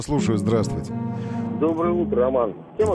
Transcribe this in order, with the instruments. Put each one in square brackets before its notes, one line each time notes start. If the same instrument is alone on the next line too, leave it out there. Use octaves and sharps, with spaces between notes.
[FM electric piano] F3 G#3 [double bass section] F#3
[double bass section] A#2 C#3 A#3
G#2 B2 A#3
[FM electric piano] D#2 G#3
[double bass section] E3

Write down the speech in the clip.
слушаю, здравствуйте. Доброе утро, Роман. Тема,